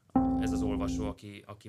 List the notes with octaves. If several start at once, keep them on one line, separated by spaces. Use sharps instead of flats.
D1 A1 C4